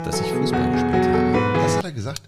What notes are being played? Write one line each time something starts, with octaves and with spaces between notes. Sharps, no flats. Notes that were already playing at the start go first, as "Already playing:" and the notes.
Already playing: E3
F#3 A4
A4
B2 G#4
E2 F#4
E2 G#4
F#3 F#4
B2 A4
G#2 B4
E3 G#4